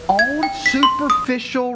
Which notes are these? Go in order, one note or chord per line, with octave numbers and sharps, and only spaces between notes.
G#6
G5
B6
C6
D#6